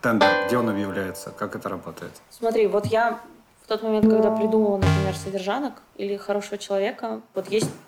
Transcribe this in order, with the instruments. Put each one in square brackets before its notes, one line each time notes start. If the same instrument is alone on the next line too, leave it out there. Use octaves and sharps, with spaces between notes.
[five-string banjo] D4 B4 C5 G5
[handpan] A3
[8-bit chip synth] F#2 D#3